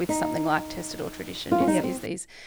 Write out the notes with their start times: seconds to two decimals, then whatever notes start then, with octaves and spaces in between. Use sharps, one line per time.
0.09 D#4
1.51 F4
1.60 C#4
1.67 D#4
1.83 C4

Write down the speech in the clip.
with something like tested or tradition is, yep. is these